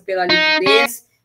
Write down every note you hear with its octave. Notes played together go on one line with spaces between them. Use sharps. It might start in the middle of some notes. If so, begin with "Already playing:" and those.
D#4
C#4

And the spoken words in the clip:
pela liquidez,